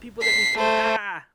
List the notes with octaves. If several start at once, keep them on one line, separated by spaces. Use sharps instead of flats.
B6 C7
A3 C5